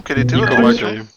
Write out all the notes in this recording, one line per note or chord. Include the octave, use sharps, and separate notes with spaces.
B2
G#5
A#3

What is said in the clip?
Quelle était votre Ikoma.